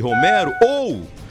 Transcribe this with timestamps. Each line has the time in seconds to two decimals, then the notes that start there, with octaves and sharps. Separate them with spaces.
0.12 F#5